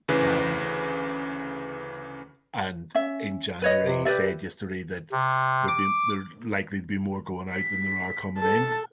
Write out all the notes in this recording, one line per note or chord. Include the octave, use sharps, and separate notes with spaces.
D2 C#3 E3 B4 A#6
C#4 E5
B4 C#5 D#5
C3
G4 B4 D5 E5
C3
D6
B6
A4 A5